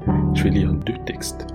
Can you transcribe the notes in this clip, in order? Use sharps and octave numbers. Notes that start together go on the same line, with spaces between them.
D#1 D3 F#3 G#3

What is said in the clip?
Je vais lire deux textes.